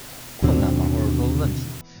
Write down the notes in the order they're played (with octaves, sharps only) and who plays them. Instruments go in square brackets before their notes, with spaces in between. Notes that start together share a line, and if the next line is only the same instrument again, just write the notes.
[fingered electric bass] D#2 B2 D3 C4